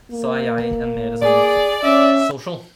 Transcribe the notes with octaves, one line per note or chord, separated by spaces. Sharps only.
A#3
G#4 D5
C#4 E5